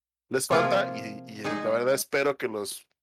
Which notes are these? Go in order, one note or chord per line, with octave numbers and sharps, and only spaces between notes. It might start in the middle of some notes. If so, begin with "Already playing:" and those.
C3 F3 A#3 F4 G#4
G#3 D#4 G#4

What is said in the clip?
les falta y, y, la verdad espero que los